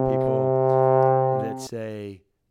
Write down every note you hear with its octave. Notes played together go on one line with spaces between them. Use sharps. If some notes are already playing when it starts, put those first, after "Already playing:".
Already playing: C3